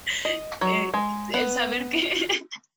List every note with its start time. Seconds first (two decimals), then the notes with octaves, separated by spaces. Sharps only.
0.25 D#5
0.61 F#3
0.94 G#3
1.34 B3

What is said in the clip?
eh, el saber que